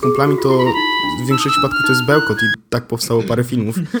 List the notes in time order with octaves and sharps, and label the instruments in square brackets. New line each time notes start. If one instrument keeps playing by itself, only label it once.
[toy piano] G#4
G4
F#4
F4
[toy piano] E4 [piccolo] C6
[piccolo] B5
[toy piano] E4 [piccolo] A#5
[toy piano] D#4 [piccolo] B5
[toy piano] D4
[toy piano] D#4 [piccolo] E6
[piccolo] D#6
E6
[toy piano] D4
[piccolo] F6
[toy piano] D#4
[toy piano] E4 [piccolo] F#6
[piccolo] G#6